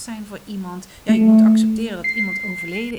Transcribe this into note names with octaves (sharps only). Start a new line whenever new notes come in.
A3
C7